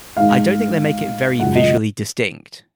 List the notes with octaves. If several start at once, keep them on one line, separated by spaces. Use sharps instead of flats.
G#2 D#3 G#3 F5
F#2 C#3 F3 G#3 F#5
D#5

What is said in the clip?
I don't think they make it very visually distinct.